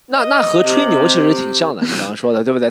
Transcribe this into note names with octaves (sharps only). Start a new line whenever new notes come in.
D#5
C3